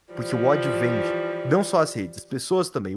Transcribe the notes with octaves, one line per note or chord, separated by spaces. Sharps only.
E3 F3 G3